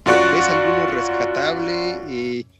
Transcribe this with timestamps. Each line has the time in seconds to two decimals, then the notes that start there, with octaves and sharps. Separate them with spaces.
0.06 F#2 F4 F#4 D5 C#6 F#6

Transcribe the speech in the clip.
Eh, ¿Ves alguno rescatable? Eh,